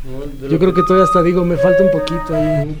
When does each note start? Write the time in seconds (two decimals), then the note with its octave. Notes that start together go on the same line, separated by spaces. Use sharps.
0.72 D#6
0.89 D#6
1.23 C5
1.56 C#5
1.95 D#4
2.31 E5